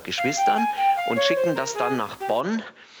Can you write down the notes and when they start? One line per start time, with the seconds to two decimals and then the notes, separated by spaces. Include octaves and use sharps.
0.18 F5
0.37 G5
0.56 G#5
0.77 G5
0.96 F5
1.16 C#5
1.36 C5
1.55 A#4
1.74 G#4
2.20 G4